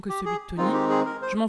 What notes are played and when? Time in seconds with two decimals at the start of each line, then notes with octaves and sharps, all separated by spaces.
0.09 G4
0.25 G#4
0.57 D#3 G#3 C4 D#4 F4
0.74 G4
0.90 G#4
1.05 A#4
1.22 C5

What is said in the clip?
que celui de Tony, je m'en